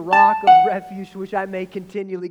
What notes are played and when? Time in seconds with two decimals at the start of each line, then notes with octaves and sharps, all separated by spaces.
0.13 A5
0.47 F#5